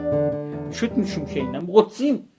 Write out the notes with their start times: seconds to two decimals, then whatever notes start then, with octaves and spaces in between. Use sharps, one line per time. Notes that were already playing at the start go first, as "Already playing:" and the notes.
Already playing: E2 D4 D5
0.12 D3
0.32 D3
0.52 E2
0.71 E2
0.91 G3
1.10 E2
1.30 G3
1.40 B4